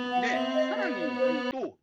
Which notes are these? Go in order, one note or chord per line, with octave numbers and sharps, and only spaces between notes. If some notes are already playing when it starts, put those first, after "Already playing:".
Already playing: B3
F#5
C4 E5
D#5
B3 D#5
C5
C5